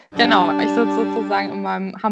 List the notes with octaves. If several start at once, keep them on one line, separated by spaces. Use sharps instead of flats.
G3 D4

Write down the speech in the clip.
Genau, ich sitze sozusagen in meinem